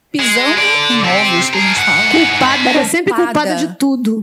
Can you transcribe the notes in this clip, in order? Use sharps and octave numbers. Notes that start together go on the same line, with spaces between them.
G#3
D3 D5
C4 G4
G#4 A#4
G#2 F#5
D4 B5